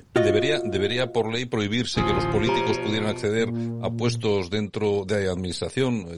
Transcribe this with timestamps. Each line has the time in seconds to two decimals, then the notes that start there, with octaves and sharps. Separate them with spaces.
0.16 F4 F#4 D#5
1.97 D1 A1 D#2 F3 G#5 C6 D#6
2.47 B2 G4 C#5 A#5
3.39 A#2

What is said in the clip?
¿Debería, ¿Debería por ley prohibirse que los políticos pudieran acceder a puestos dentro de administración,